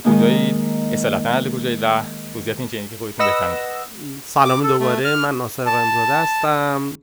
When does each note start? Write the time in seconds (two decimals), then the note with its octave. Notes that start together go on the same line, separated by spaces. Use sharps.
0.04 D#3 G#3 A#3 D#4
3.19 B4 D#5 F#5 E6 A#6
4.45 D6
4.64 A4
4.80 A3
5.05 F6
5.66 A5